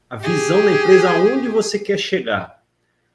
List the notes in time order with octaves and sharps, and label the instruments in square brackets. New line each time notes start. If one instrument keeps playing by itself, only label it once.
[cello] G4 G#4